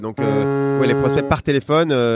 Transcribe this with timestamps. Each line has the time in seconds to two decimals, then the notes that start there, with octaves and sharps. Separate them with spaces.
0.18 C#3